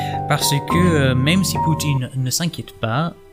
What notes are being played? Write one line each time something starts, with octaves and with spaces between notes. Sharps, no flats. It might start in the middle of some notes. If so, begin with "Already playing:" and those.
Already playing: G2 D3 F#5 G5
G5
A#5
F#1 F#2 D#3 C6
A#5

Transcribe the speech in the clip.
Parce que euh, même si Poutine ne s'inquiète pas,